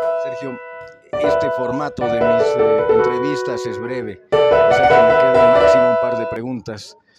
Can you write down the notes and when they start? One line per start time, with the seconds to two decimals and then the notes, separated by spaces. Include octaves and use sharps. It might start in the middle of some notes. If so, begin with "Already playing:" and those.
Already playing: B4 E5
1.13 D5
1.24 B4 E5
2.01 D5 F#5
2.21 B4 E5
2.39 A4 D5
2.59 A4 D5
2.78 B4
2.89 A4
2.99 F#4 B4
4.32 A4 D5
4.51 B4 E5
4.70 D5 F#5
4.83 F#5
4.90 B4 E5
5.09 B4 E5
5.34 B4 E5
5.55 D5
5.60 B4 E5